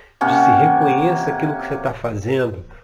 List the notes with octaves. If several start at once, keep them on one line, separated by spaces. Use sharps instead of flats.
C3 A#3 C#4 F#5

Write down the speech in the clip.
de se reconheça aquilo que você está fazendo,